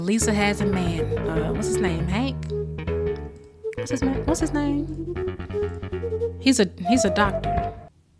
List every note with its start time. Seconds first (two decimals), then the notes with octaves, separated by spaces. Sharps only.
0.21 D#2 D#3 G#4
0.41 D2 D3
0.59 C#2 C#3 G#4
0.72 C2 C3
0.85 G#1 G#2
0.97 G#1 G#2 A#4
1.10 A#4
1.16 A1 A2
1.23 G#4
1.35 A1 A2 A4
1.48 G#4
1.54 D2 D3
1.61 F#4
1.73 D2 D3
1.87 D#2 D#3
1.99 C#2 C#3
2.12 D#2 D#3
2.50 G#4
2.78 D#3
2.87 E2 E3 G#4
3.06 D2 D3
3.63 A4
3.77 A2 B4
3.88 A#2 B4
4.02 B1 B2 A#4
4.14 G#1 G#2 A4
4.27 G1 G2 B4
4.40 F#1 F#2
4.53 F4
4.66 E4
4.78 E4
4.88 D#4
4.97 E4
5.06 F4
5.16 F2 F#4
5.27 F#2
5.39 F2
5.50 F#2 G#4
5.62 F2
5.82 F#2
5.92 F2 F#4
6.02 A#4
6.10 A4
6.20 A#4
6.85 F5
6.94 F#2 E5
7.06 F2 D#5
7.18 G2 D5
7.24 F#1 F#2
7.32 E5
7.43 G1 G2 F5
7.57 G1 G2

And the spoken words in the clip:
Lisa has a man. Uh, what's his name? Hank. What's his name? What's his name? He's a he's a doctor.